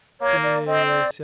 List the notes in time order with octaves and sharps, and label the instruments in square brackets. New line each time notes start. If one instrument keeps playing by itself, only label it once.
[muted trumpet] A#3 [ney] C#5
[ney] D5
[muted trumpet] C4 [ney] D#5
[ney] D5